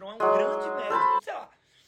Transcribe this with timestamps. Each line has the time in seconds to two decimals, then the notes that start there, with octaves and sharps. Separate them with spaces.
0.20 F#3 G#3
0.90 A4 C5 A5 B5